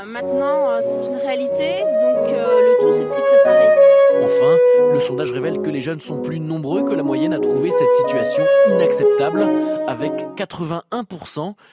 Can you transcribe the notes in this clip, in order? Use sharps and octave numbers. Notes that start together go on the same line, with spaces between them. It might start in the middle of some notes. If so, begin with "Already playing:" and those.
F#2 F#3 C#4 C#5
B2 G#3 C#4
C#5
F#2 D#3 F#3
D#5
D#2 D#3 G#3 B3 C#5
B4
D#2 D#3 B3 G#4
C#5
B2 F#3 C#4 D#5
C#5
C#3 F#3 C#4 B4
G#2 D#3 B3
F#4
G#2 G#3 C#4
G#2 F#3 B3
C#3 F#3 B3 C#4
D#4
B2 F#3 B3 G#4
B4
C#3 B3 D#5
C#5
C#3 G#3 B3 B4
G#4
C#3 F#3 C#4 D#4
D#4
C#3 F#3 C#4 D#4